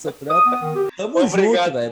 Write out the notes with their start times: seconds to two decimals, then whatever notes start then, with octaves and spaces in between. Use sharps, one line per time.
0.30 D#6
0.45 B3
0.62 D#3
0.75 G4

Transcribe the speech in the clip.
seu trampo. Tamo junto, Obrigado velho.